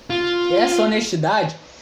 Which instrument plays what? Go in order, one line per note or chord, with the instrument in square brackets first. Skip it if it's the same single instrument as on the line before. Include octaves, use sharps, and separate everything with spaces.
[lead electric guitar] F4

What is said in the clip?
Essa honestidade